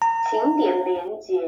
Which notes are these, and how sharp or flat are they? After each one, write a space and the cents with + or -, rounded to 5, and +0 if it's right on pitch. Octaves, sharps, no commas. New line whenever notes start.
A#5 -30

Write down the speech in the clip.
请点链接。